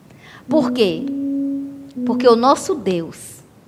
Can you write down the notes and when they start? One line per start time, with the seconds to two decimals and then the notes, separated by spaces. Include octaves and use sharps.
0.49 B3
0.99 C#4
1.97 B3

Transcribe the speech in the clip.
Por quê? Porque o nosso Deus